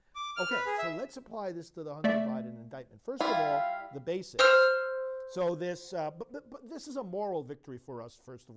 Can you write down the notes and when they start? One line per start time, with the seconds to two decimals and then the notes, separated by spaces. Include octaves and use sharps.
0.16 D6
0.37 F6
0.51 B4
0.67 G#4
0.78 E5
2.04 A3 D5 E5
3.20 G3 E4 F4 F5
4.39 C5 E6 F6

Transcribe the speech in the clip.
Okay, so let's apply this to the Hunter Biden indictment. First of all, the basics so this, uh, but, but, but, this is a moral victory for us, first of